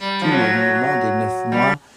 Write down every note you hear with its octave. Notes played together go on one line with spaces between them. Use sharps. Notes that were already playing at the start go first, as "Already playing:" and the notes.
Already playing: G3
F3
F#3
G3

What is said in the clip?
tout le moment des neuf mois